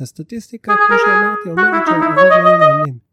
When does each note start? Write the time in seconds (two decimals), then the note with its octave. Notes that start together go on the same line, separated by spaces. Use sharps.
0.69 G#4
0.80 G#4
0.91 A#4
1.03 G#4
1.57 F#4
1.72 E4
1.87 D#4
2.01 E4
2.17 C#5
2.31 D#5
2.46 D#5
2.60 D#5